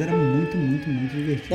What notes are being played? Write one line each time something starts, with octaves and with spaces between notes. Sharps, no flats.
A4